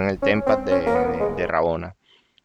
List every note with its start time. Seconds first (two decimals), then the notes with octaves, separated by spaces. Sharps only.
0.22 C#4
0.47 C4
0.71 C#4
0.86 A#3
0.95 B3
1.20 G#3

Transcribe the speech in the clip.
en el Tempat de, de, de Rabona.